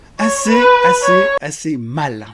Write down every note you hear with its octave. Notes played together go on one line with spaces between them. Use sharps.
C#5
B4
C#5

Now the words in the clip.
assez, assez, assez mal.